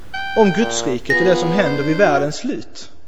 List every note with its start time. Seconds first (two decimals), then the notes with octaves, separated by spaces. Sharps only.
0.14 G5
0.61 A#2
1.10 B3 F4 G#4 A#6
1.66 D4 C5
2.04 F#4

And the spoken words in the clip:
om Gudsriket och det som händer vid världens slut,